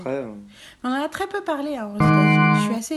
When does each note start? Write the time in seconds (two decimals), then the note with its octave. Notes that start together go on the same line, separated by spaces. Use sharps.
2.00 D#3 G#3 F#5 C6 D6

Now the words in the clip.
Après, euh, On en a très peu parlé hein, aux États-Unis. Je suis assez